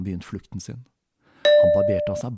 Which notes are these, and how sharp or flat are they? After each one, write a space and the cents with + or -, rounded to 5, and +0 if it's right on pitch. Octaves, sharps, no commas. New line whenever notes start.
D5 +15